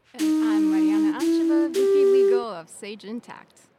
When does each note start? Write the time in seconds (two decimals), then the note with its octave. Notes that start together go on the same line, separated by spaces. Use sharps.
0.19 D#4
1.20 E4
1.75 G4